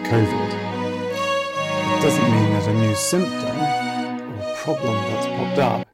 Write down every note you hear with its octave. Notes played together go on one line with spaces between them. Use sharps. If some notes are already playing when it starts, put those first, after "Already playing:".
Already playing: G#2 F#3 B3 D#4 G#4
B4
C#5
G#2 D#3 F#3 D#4 C#5
B4
C#5
B2 B3 D#4 D#5
F#5
D#5
B2 F#3 C#4 C#5